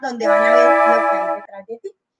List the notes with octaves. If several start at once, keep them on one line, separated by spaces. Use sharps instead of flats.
E4 D5 E5 G#5